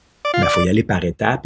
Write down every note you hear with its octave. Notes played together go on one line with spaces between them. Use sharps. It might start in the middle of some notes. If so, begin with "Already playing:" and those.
D5
F4
D5